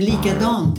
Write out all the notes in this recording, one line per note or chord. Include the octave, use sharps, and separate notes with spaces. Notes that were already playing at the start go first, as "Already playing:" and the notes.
D2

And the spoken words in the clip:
likadant